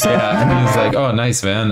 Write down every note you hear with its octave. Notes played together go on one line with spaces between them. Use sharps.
F4 G#4 D#5
C#3 D4 G4
F3 C4
A3 C5 D#5 E5
C#3 A3 C#4 B4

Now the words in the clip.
yeah." And he was like, "Oh, nice, man.